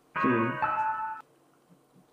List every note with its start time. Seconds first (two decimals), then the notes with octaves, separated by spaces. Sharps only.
0.16 D#4 B4 C#5
0.62 A5 E6 F#6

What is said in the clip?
Mm.